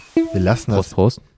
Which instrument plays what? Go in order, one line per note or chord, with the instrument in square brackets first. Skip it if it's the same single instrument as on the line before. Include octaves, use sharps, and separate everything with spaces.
[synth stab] E4